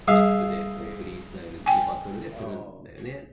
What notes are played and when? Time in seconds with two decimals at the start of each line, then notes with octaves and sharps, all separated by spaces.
0.08 G3 G#4 E5 F5
1.66 G5 G#5